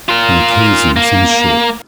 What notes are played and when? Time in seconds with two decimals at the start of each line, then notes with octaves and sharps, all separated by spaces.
0.09 F4 A#4
0.96 A#3